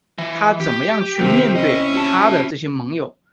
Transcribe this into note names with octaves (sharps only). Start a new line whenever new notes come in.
E3
G4
C3 D#3 A#4
C#4 E4 D#5
F#4 A5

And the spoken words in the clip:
他怎么样去面对他的这些盟友，